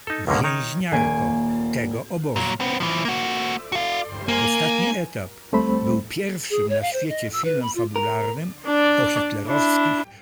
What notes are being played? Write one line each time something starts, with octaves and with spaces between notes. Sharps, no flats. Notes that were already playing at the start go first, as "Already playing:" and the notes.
D#4 A4
C#2 B2 D3 D#3 A#3 C#4
D#3 D#4 C#5
D#1 A#3 G#5 G#6 D7
A#2 F#3
B3 C4
E3 F3
A#3 F#4
F#4 F5
A#3 G#5
D2 G3 A3 C4 C5 B5
G#4
C#5
F5
C5
D#5
E6
B4
B5
F4
A#4
D4 D5
D4 E4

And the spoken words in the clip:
więźniarką tego obozu. Ostatni etap był pierwszym na świecie filmem fabularnym o hitlerowskich